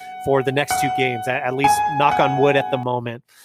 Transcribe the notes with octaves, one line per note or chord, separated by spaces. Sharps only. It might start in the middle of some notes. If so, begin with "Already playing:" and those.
Already playing: F#5
F#5
G#5
F#5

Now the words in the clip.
for the next two games, at, at least knock on wood at the moment.